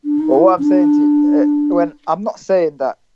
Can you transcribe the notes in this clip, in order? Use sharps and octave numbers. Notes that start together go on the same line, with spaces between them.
D4
D#4
E4
C#4
D4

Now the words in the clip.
Well, what I'm saying to you, uh, when I'm not saying that